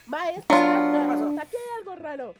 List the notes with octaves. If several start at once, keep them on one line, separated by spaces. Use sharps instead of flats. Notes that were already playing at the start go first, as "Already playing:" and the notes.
F#3 B3 D4 F4